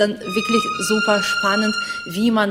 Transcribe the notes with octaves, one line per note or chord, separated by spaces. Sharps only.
D#6
F6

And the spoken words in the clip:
dann wirklich super spannend, wie man